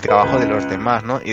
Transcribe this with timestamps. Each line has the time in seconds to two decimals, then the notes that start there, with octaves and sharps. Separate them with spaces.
0.08 B4
0.23 C#2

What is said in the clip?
trabajo de los demás, ¿no? Y